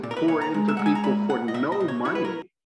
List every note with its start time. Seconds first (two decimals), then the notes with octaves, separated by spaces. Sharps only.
0.03 A#2
0.11 A#4
0.17 B4
0.28 A#2 C#5
0.42 A#5
0.54 G#3
0.68 E5
0.77 G#3 F#5
0.86 G#5
0.95 A#5
1.04 A#2 B5
1.29 A#2 F#5
1.48 D#5
1.54 A#2 E5
1.72 D#5
1.80 A#2
1.88 C#5
2.05 E4 C#5
2.15 B4
2.25 A#4